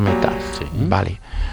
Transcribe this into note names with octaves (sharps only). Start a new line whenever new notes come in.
A#2 F#3 G3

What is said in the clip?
mitad. ¿vale?